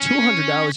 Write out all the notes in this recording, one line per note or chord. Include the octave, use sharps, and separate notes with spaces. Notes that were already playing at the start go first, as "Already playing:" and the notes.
Already playing: C#4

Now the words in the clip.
two hundred dollars